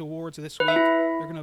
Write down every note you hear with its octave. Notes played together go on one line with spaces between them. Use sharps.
B4
E5
E4